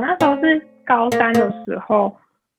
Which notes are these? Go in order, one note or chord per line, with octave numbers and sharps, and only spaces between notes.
C#4
A#3
A#3